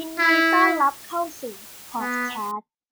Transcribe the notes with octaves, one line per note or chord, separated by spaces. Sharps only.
E4
B3